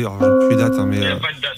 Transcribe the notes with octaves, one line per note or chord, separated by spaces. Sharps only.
C4 C5